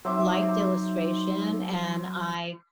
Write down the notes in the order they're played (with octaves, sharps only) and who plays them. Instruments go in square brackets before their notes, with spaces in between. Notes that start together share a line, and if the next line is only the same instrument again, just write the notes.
[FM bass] F#3 [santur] C4 E5 D6 [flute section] D#4